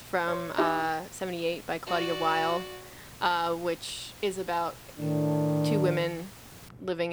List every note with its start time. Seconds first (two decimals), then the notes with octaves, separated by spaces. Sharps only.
0.28 C#5 C6
0.58 D#4 E4 G4
1.86 F#4 D5
4.99 A2 D#3 D4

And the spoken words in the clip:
from uh, 78 by Claudia Weill, uh, which is about two women living